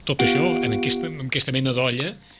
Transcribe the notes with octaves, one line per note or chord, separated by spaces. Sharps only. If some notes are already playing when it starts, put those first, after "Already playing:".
B3 F4 G4 F#5 D7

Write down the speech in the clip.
Tot això en aquesta, en aquesta mena d'olla